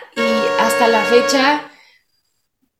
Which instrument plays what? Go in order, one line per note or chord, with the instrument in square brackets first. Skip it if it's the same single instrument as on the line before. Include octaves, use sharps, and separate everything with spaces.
[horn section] G2 D3 C#5 [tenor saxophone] A#4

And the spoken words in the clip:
y hasta la fecha